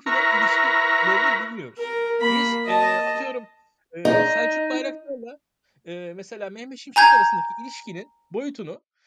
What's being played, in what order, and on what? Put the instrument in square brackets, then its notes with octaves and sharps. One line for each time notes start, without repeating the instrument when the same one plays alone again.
[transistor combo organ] E4 A#4 B4 A#5 C#6
[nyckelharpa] A#4
A#3 B5
D#5 A5
[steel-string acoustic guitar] D#4
[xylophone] G#5 A#5 G6 G#6